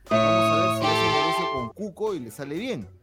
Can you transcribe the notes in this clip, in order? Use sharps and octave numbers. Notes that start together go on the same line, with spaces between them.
A2 C#5 D#6
G4 A4 C6